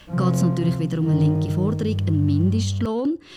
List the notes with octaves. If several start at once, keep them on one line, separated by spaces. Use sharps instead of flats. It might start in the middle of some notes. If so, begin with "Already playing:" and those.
C3 F3
G2 D#3
G2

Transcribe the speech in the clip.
geht es natürlich wieder um eine linke Forderung, einen Mindestlohn.